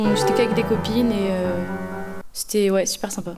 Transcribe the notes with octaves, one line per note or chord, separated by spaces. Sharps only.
D3 B4
A4
G4
G3 A4
E2
E2
A3
F#3
F#2
G3
G3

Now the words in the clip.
C'était qu'avec des copines et euh, c'était ouais, super sympa.